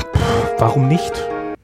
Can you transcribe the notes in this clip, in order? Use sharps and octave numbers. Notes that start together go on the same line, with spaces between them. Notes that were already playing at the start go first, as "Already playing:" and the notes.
Already playing: E4 B4
G#4
A#3 A#4
A#3
G4
A#3 G#4
A#4
D#3 C#5